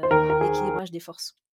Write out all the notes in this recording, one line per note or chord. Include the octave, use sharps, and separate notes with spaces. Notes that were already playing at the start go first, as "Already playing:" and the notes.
C5
D#2 A#4
A#4
G#4